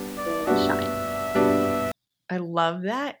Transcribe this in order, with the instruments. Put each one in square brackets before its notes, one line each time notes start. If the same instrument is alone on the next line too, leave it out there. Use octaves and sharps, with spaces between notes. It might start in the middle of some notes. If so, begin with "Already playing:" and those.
Already playing: [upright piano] G3 B3 D4
[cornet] D5
[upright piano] G3 B3 D4 F#4 [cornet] E5
[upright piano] G3 B3 D4 F#4